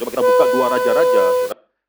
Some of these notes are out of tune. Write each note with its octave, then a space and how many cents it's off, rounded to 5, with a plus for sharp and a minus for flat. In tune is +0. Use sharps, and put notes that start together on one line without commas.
B4 +25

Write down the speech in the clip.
Coba kita buka dua raja-raja, saudara.